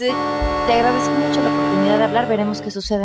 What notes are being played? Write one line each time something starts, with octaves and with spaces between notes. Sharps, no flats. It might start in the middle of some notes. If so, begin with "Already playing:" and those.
D2 G#2 D3 D4 F#4 C#6